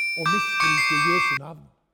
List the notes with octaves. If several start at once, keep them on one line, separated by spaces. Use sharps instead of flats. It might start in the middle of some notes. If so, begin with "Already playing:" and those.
Already playing: D7
D6 G6
C#6 D6 G6 C#7
C7